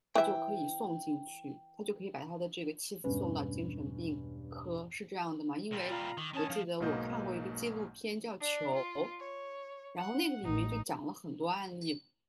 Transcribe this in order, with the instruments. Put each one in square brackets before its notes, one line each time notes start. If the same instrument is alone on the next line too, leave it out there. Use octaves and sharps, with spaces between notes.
[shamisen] E3 E5 [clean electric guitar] G5
[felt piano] E1 G2 C#4 B4
[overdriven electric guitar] A#2 G3
[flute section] F4 A#5 B5
[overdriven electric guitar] D#3 [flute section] D6
[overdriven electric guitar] D#3 A5 [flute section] C#4 D#6
[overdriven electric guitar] F3
[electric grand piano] B1 G#2 B2 A#3 D#5 G6
[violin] D4
F4
C#5
F#5
[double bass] A1 [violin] D#4